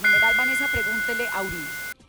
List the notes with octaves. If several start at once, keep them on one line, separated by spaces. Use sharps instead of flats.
F#6 C7